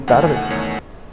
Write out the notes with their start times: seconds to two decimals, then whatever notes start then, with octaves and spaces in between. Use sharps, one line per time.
0.08 E2 D#3 A3 F#5
0.22 G#5
0.36 F#5
0.50 E2 D#3 A3 C#5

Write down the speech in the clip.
tarde.